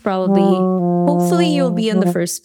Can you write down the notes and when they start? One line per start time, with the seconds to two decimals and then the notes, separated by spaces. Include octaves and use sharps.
0.24 G3
0.52 F#3
0.79 F3
1.90 F#3
2.03 F3